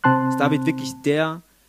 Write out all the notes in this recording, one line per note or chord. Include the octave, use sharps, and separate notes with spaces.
C3 C4 A5 C6 F#6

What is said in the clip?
Ist David wirklich der,